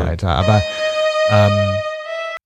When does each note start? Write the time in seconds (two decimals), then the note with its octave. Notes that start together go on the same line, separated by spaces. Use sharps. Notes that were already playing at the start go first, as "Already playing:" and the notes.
0.41 D#5
2.06 E5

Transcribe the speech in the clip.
weiter. Aber ähm,